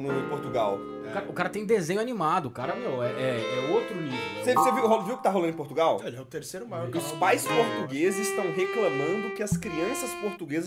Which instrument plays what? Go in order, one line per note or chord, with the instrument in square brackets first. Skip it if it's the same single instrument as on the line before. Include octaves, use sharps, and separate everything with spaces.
[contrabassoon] D2 [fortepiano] F3 A#3 [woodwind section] C4 G#4
[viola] G3
[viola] G#3 D#4 [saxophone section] A4
[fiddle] C5
[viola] E4
[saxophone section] D#3 [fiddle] A4 A#4
[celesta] G5 A#5 C6 C#6 D#6
[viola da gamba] E4
[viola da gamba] D#4 A#4 [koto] G#4 C5
[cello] G4
G4
F4